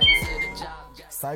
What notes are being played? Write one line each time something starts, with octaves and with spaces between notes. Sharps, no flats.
G7
C#7
C7